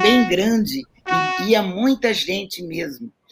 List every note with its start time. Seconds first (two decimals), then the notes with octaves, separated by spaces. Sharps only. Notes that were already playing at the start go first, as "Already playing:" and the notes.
Already playing: F#4
1.07 F#4